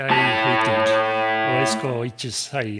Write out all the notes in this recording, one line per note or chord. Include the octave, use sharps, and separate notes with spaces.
A2 A5